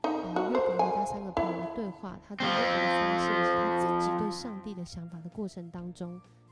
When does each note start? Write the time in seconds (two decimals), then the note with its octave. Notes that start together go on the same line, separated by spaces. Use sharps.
0.04 D#4
0.36 F#4
0.55 C5
0.79 G#5
1.37 E4
2.40 F3 C4